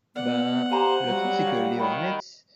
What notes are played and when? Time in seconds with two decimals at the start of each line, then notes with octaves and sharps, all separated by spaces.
0.16 B3 D5 F#5
0.70 G4 C5 F5 G#5 A#5
1.07 F#3 G3
1.47 G4 F5
1.79 D#3 B5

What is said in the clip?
Ben, le truc, c'est que les Hornets,